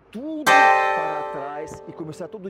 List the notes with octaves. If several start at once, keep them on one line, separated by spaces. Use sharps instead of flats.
G4 A4 C5 D5 D#5